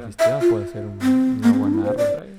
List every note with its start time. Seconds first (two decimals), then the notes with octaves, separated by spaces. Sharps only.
0.19 E5
0.41 F4
1.02 C4
1.43 A#3
1.53 C4
1.64 D4
1.74 E4
1.84 C5
1.98 D5